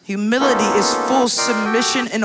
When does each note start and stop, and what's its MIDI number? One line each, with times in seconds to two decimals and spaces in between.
0.40 1.23 58
0.40 1.23 59
0.40 1.23 61
0.40 1.23 63
0.40 1.23 65
0.40 1.23 69
1.38 1.65 65
1.38 1.65 70
1.38 1.65 74
1.38 1.65 75
1.38 1.65 77
1.38 1.65 79
1.65 2.03 66
1.65 2.03 67
1.65 2.03 69
1.65 2.03 79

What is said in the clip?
Humility is full submission and